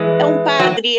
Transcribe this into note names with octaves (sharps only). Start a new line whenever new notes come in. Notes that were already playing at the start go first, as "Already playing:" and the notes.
Already playing: E3 G#3
F#3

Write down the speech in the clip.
É um padre,